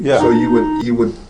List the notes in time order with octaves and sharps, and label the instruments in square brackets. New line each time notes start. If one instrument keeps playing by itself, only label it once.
[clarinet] D#4
D4
D#4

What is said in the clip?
Yeah. So you would, you would